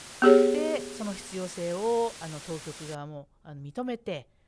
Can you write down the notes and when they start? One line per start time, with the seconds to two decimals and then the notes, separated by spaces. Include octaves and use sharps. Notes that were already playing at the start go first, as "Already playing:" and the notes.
0.22 B3 G4 G#4 C#5